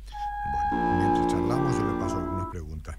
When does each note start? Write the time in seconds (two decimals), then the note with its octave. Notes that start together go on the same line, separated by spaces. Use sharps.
0.14 G#5
0.72 A#1
1.52 G4
2.02 E4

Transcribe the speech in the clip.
Bueno, mientras charlamos yo le paso algunas preguntas.